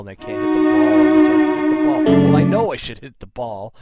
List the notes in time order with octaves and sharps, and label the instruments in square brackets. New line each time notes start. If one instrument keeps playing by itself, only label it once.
[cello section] D#4 F#4
[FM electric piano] F#2 C#3 A3 [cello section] D4